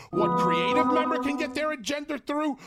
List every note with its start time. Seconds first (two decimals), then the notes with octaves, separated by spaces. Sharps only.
0.13 F3 G#3 B3 D#6
0.70 C4